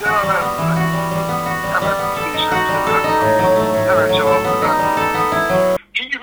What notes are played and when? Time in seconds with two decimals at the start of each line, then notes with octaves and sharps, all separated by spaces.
0.05 F#4
0.23 G3
0.41 B3
0.58 E3
0.76 F#4
0.93 G3
1.11 G3
1.28 B3
1.46 F#4
1.64 G3
1.82 G3
1.99 B3
2.16 A4
2.34 D#4
2.51 F#4
2.69 G3
2.87 A4
3.04 D#4
3.21 A2
3.39 F#3
3.56 A3
3.74 A2
3.92 A2
4.09 F#3
4.27 A4
4.44 B3
4.62 D#4
4.79 G3
4.97 A4
5.14 B3
5.32 E4
5.49 F#3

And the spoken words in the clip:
beraber hani hemen izleyicilerimizle merak uyandıralım. Hemen cevabını vermeyeyim. Çünkü